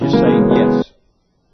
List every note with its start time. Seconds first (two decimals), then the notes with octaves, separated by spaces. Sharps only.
0.01 C#3 E3
0.13 F#3 A#3
0.26 G#3 B3
0.39 A#3 C#4
0.51 G#3 B3